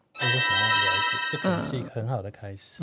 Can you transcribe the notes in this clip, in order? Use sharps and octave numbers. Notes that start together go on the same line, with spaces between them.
B5 E6 G6 A#6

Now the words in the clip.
或者说想要了解，这可能是一个很好的开始。